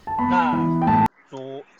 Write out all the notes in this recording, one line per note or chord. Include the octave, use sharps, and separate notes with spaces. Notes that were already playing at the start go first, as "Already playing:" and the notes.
A5
B3 B5
E3
G5
A2 A5